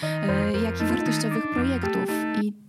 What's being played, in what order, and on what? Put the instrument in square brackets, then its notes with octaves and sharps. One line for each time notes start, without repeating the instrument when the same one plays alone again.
[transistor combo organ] D#3 [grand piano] D#5
[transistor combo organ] F2 [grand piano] C5
[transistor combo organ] F2 [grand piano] A#4
[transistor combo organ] A3 [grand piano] D#4
[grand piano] F4
D#4
[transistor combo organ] D#3
D4
F2
[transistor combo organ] A3 [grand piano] G4
[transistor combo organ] A3 [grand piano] D#4